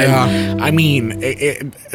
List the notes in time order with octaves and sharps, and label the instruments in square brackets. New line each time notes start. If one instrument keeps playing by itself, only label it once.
[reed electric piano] G2 E4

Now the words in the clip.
Yeah. I mean, eh, eh,